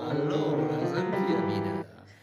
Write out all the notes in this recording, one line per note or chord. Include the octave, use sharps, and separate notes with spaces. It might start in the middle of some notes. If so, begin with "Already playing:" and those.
Already playing: D#3
D3
D#3
D3
D#3
F3
F#3
G3
E3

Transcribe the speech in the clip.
Hallo, da sind wir wieder.